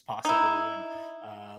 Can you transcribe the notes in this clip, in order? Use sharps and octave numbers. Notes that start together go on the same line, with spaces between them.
D#4 E4